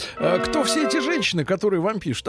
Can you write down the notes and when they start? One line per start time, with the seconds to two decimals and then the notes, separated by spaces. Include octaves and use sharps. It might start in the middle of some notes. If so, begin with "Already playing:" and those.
0.17 A#3 F#4 E5
0.77 G4 C5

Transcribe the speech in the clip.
А, Кто все эти женщины, которые вам пишут?